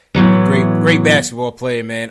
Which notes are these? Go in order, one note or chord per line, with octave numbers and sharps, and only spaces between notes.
A2 E3 F#3 B3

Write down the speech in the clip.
great, great basketball player, man.